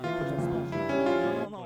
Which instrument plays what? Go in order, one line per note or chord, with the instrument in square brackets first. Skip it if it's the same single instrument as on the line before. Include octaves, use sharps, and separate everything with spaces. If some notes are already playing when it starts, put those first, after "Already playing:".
[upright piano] E3 [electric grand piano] F4
[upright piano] C#3
F2
F2
[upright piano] G2 [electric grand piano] E4
[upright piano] G3 [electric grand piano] C#4
[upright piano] F3 [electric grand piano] F4
[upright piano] A#2